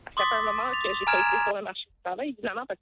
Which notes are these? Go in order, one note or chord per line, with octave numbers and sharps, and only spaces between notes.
C6 D6 D#6 A6 B6
A6 F7
G#5 A#5 F6 G#6 D7 E7